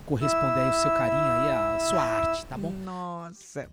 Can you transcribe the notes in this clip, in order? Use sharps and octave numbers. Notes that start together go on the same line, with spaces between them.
E4 E6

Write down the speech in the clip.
Corresponder aí o seu carinho aí, a sua arte, tá bom? Nossa.